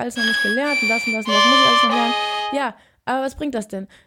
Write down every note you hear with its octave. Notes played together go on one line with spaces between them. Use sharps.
G#6
D7
D5 C6
G#4 D#5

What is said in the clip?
alles noch nicht gelernt und das und das und das muss ich alles noch lernen. Ja, aber was bringt das denn?